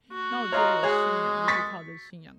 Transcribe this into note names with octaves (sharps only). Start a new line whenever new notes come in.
F#4
F4 C#5 D#5 A#5
G#3 G#4 C#5
C#6 A6 B6